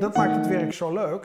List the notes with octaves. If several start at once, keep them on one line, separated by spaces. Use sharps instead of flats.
D#3 A3 F#5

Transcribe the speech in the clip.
Dat maakt het werk zo leuk.